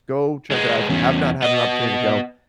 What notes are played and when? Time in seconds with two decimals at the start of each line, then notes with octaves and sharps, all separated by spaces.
0.51 G#3 B3
0.89 E2 C#4
1.42 B3 D#5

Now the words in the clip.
Go check it out. If you have not had an opportunity to go,